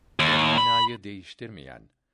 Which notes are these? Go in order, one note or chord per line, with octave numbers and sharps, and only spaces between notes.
D#2
B5